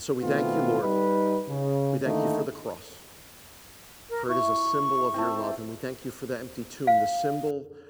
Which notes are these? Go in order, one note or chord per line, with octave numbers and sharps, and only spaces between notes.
B2 D#3 A3 B3 C4 F4
G3 D#4 B4
C#3
D3 D#3 A3 A#3 D#4 E4
A#4
E4 C#6
C4 E4 A4
F5